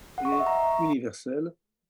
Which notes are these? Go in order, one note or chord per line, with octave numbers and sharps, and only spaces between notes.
F#5
C#6
D#5
E5
A#5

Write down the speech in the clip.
est universelle